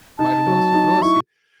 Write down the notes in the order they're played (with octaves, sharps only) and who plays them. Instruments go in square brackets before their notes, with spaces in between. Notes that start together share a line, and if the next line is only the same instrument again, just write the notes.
[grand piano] D#4 [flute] A5
[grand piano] F#3
D#4
[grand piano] E4 [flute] C#6